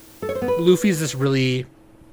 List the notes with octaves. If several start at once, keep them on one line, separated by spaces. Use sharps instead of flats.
A4
C#5
C5
B3
B4